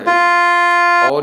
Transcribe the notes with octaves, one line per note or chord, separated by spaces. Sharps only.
F4